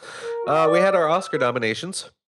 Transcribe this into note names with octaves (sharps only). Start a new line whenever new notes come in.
A#4
F#4
D5
E6
B4